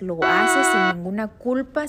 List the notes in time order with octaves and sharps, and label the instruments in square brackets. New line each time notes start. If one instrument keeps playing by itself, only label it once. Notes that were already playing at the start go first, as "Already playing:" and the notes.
[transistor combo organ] E4 F#4 F#5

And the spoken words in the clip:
lo haces sin ninguna culpa,